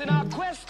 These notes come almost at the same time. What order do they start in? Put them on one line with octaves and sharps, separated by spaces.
G3 G#3 D#3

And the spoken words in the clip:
in our quest